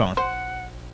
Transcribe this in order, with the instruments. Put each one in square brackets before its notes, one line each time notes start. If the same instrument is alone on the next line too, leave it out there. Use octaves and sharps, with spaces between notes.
[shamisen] C5 [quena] F#5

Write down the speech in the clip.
vamos